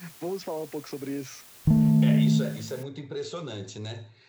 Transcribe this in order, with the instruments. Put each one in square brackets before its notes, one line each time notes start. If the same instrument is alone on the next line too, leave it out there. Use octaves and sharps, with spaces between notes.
[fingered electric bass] D#3 A3